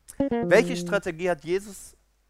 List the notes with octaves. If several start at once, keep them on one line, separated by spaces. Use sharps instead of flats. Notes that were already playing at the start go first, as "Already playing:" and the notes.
C#4
A#3
F3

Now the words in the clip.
Welche Strategie hat Jesus,